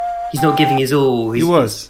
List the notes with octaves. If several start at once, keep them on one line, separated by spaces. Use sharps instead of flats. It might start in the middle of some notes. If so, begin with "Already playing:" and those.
Already playing: F5
G5